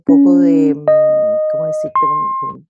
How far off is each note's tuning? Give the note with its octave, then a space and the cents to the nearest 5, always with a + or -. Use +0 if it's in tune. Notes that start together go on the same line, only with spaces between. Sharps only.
C#4 +20
D#5 -10
C6 +25